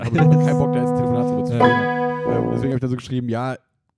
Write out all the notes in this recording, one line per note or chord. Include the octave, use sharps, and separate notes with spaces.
D#3 B3
B3 B5 G#6
A#1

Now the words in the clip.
Ahnung, ich einfach keinen Bock, da jetzt ein Telefonat drüber zu führen. ja. Ähm, und deswegen habe ich dann so geschrieben, ja,